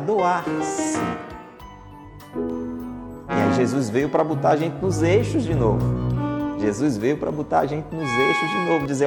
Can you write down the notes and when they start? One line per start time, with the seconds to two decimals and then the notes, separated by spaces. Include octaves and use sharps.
0.19 C5
0.47 D#3
0.60 G4
0.78 D#4
0.95 A#1
2.33 B3 E4 G#4
3.28 C#3 F3 A#3 C4
4.31 C#3
4.80 G#1
5.47 B1
6.19 D4
8.03 G#5 C#6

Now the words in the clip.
doar-se. E aí Jesus veio para botar a gente nos eixos de novo. Jesus veio para botar a gente nos eixos de novo, dizer,